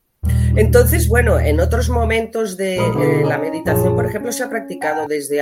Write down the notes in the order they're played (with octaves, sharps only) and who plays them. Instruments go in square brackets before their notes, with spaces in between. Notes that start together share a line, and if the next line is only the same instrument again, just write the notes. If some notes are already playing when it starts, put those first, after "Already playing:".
[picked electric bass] D#2 A#2 G3
[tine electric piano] A#1 G3 G#3 A#4 B5 D#6
B2 D3 E4 G#4 D6
C#4 D#5 A#5
A#1 F#2 F4 G#4 C#5 A5
C#4
F#5 G5 A5 A#5